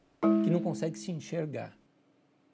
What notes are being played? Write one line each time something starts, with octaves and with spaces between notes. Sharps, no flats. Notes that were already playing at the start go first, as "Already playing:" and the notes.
G#3 E4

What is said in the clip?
que não consegue se enxergar.